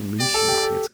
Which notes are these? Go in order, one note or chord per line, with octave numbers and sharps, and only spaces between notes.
G4 D5
A4
G4
A4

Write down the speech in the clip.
in München machen. Jetzt